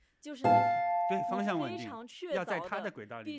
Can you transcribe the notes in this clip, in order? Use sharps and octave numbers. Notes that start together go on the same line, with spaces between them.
F5 A5